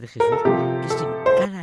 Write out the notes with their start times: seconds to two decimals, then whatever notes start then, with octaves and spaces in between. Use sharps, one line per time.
0.20 A#4
0.32 A4
0.45 C3 F3 G4
0.90 A4
1.26 C5